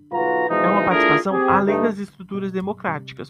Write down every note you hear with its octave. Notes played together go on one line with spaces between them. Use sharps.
B1 F4 F#4 B4 A#5
B2 E3 F3 G#3 D#4
A3 D4 E4 F4 G#4 A#4
C4 G4 G#4
G2 A3 D#4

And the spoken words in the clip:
É uma participação além das estruturas democráticas.